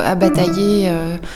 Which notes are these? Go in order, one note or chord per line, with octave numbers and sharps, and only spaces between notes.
E4
D4
D#3
F3
E4